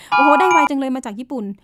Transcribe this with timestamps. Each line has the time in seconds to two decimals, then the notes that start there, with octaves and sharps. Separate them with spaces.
0.12 G#5 B5 D6 F6
0.51 B5 D7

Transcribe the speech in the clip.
โอ้โหได้ไวจังเลยมาจากญี่ปุ่น